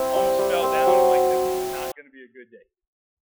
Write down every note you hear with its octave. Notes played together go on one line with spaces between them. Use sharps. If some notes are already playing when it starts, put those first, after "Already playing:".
Already playing: C4 E4 C5
G3
G3
C4
F#3